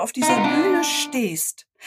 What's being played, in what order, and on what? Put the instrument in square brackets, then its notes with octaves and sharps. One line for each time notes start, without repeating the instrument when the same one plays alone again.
[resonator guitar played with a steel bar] D#4
F4
B3
D4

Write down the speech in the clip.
auf dieser Bühne stehst.